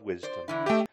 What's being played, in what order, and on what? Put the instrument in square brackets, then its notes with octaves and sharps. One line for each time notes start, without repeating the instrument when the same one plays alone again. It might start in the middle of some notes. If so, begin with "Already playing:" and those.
[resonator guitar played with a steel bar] C5 D5
D3 E3 E4
[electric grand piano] A3 G4 [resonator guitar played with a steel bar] D#5 E5 G5